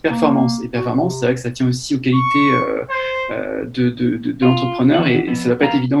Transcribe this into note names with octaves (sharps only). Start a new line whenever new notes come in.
A#3
F#4
C3
C#6
C5
F4
E2 D#3 F#5
F2 B3
E2 B3 C#4 A#4 F5 A#5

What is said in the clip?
performance. Et performance, c'est vrai que ça tient aussi aux qualités euh, euh, de, l'entrepreneur. Et, ça ne va pas être évident